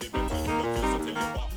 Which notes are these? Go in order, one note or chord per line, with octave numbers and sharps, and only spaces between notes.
G3 C4 D#4
D#2
D#3 A#3 D#4
A#2
G3 C4 D#4
D#2
D#3 A#3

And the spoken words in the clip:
the better, you no care, so tell you what.